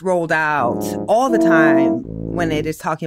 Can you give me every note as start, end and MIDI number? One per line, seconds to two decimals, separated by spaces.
0.59 1.03 37
0.59 1.03 44
0.59 1.03 53
0.59 1.03 54
0.59 1.03 62
1.30 1.94 54
1.30 1.94 58
1.30 1.94 64
2.05 2.65 33